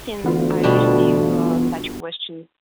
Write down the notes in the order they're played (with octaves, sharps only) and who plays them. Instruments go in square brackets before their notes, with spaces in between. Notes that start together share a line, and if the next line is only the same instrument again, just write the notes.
[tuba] D2 [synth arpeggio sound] E3 B3 F4
[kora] B2 G3 D4